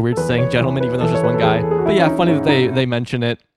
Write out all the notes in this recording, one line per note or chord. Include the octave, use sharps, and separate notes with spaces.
A4
E2 B4
C#5
E3
B4
E3 A4
C#5
B4
A4
E2 G#4
A4
G#4
F#4
E3 E4
C#4
D#4
G#2 C#4
D#4